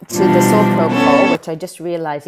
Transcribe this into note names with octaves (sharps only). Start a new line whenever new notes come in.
B2 E3 F3 G3 D4
B3 C#4 A4 C#5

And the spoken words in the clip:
to the Soul Pro call, which I just realized.